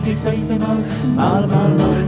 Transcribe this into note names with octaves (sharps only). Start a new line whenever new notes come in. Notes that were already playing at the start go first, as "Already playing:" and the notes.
Already playing: D3
D#3
D3
D3
D#3
D3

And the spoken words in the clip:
dit que ça lui fait mal. Mal, mal, mal.